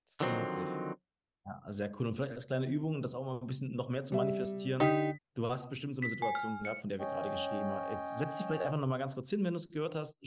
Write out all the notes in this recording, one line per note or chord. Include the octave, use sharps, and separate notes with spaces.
D3 D#3 F3 F#3 C4 D#4
G3 E5
D3 D#4 G4 B6
B6
G#5
F6
C#7
C#4 C#5 D#5 G5